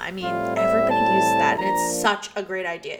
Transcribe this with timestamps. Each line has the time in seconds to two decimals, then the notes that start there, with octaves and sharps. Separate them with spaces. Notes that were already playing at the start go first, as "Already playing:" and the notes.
0.20 A2 G3 C4 E4 F4
0.54 E5
0.88 A5
1.56 F3 A#3 D4 A#5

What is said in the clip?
I mean, everybody uses that and it's such a great idea.